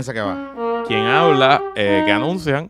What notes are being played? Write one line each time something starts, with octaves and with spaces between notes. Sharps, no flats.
C#4
A#3
G4
D#4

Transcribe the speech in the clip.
que va. ¿Quién habla? Eh, ¿Qué anuncian?